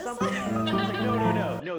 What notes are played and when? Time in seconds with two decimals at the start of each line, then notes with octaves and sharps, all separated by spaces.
0.21 G3 D#6
0.38 D6
0.46 A2
0.56 D#6
0.73 G3 D6
0.99 A2
1.09 D6
1.18 A5
1.25 F3 A#5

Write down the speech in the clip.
or something. It's like no, no, no, no.